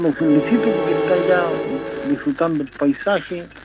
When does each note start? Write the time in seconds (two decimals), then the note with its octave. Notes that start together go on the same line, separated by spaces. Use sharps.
0.17 D#3 E3 C#4 G4 A4 C#5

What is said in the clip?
Lo felicito porque está ya disfrutando el paisaje,